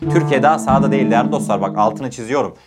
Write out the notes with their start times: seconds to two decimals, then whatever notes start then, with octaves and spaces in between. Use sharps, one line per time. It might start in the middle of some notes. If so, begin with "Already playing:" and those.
0.02 D3 E4
0.35 A3
0.69 D#3 G3 G#3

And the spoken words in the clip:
Türkiye daha sahada değil değerli dostlar. Bak altını çiziyorum.